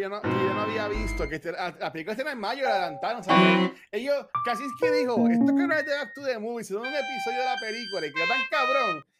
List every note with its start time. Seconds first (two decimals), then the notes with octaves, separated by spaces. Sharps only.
0.24 G#2 B2 D#3 F3 C4 C5
0.95 G1 E4 C7
2.65 C#5 G5
3.29 E3 F#3 C4 D5 G5 C#6
4.35 D6
4.82 B4
5.17 A#3
5.41 C#4
5.71 A#6
6.83 G5
7.57 G6
8.15 C5
8.53 D#5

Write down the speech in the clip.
yo no, que yo no había visto, que este- la, la película está en mayo, la adelantaron. O sea, ellos, ellos casi es que dijo: Esto que no es de Back to the Movie, sino un episodio de la película y quedó tan cabrón